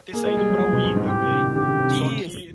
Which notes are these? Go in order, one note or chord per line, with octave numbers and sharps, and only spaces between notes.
A#3 G#4
G#3
G3
F#3
F3
B2
G2
G#2
A2 G4
C3
D3
D#3
D3 G4
C#3
C3
D3
C#3